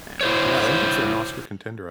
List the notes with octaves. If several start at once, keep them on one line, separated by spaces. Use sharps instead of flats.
E4 C5 C#5